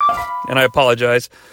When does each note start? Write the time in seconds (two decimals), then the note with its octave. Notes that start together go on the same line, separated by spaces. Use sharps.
0.01 D6
0.09 F5
0.17 B5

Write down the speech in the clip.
and I apologize,